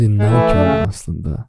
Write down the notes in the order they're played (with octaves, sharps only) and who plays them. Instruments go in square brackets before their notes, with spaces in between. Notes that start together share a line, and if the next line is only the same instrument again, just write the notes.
[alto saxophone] G#3
[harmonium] E3 E4 [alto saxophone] A3
[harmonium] D4
C#3 C#4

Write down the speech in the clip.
dinlerken aslında